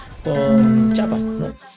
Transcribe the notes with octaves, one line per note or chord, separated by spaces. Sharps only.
B3
A3
B3
A3
A3